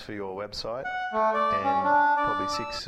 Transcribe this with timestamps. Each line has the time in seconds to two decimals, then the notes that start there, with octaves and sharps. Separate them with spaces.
0.84 F#5
1.13 A3
1.34 D5
1.63 C#4
1.84 D4
2.17 D5
2.54 E6